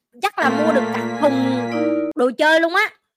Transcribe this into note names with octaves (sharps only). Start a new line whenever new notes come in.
A#2 A3 A#3 F4 B6
G#5
D#4 E4 A#4 D5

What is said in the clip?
chắc là mua được cả thùng đồ chơi luôn á,